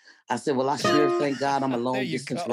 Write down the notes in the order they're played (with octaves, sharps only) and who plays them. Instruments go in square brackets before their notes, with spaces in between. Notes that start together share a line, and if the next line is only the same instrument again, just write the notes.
[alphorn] F4 [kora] D#5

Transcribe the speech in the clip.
I said, Well, I sure thank God I'm a long distance go.